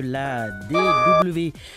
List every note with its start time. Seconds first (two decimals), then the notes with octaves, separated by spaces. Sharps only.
0.25 F#5
0.74 G#4 D#5 D6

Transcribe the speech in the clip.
la DW.